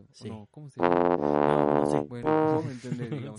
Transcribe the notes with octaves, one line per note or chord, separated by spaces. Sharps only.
F2
D2
D#3